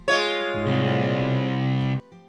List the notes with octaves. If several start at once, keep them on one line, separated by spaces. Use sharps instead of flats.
G#3 F4 C#5
C2